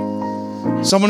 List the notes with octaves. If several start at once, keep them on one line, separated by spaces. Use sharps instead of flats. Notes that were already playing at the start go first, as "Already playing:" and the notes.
Already playing: G#2 G#3 C4 D#4 A#5
A#5
A#2 F3 C4 D#4